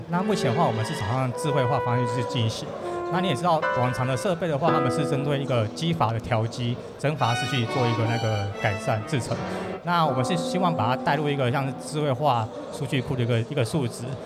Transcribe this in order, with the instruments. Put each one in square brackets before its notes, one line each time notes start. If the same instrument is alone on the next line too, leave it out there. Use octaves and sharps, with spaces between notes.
[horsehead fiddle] A3 [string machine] G4 C#5
[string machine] A#5 B5 G#6
[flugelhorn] B4
F4
[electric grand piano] C5 D5 B5 C6 E6 F#6
[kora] B3 E4
[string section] C2 C3 F#5 D#6 F#6 A#6
A2 D3 D4 D#4 F#4
G5 F#6
A3 E5
D#3 D#4
F#2 A2 E3 F#3 G3
[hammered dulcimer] B2 C4 D4 F#4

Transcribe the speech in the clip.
那目前的话，我们是朝向智慧化方向去进行。那你也知道，往常的设备的话，他们是针对一个机阀的调机、蒸阀式去做一个那个改善制成。那我们是希望把它带入一个像是智慧化数据库的一个一个数值，